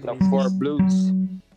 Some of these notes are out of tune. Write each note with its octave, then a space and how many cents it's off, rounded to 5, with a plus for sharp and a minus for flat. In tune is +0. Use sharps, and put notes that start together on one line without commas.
F#3 +40
F#3 +30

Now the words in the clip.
Da. Four Bloods.